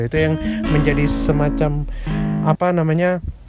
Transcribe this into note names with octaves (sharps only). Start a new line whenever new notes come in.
F2 A#3 D#4
G#3 A3
D#1 A3 C#4 E4
D#3 G#3